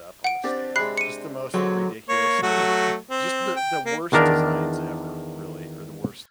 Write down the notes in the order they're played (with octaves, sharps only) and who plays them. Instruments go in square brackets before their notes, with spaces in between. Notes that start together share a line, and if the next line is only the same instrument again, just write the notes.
[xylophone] F#5 D7
[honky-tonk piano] C4 D4 A6 [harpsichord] G4
[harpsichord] C3 G#3 [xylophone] B5 F#6 C7
[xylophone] C#7 D#7
[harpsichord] C#2 D3 C4 [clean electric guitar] F#3
[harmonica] A#3 C#5
F#3 A3 F#4
C4
G5
A#3
[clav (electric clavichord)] E2 D#3 D4 A#4 D5 F5